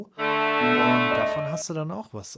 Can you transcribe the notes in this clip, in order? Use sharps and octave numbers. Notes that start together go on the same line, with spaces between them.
D3 A3
B2
D#5